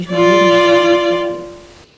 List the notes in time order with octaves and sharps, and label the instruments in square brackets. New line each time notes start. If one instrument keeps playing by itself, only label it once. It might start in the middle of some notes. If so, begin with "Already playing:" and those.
[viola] F4 D5